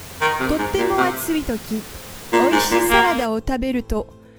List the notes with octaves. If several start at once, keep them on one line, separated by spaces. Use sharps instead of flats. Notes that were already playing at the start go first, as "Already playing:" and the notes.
D#3
C3
G#2
A#2
C3
A#2
G#2
A#2
A#3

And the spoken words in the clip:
とっても暑い時、美味しいサラダを食べると